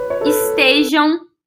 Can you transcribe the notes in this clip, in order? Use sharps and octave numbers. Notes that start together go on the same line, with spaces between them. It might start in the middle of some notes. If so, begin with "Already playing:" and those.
Already playing: B4 C#5
C#5
A4
B4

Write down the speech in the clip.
estejam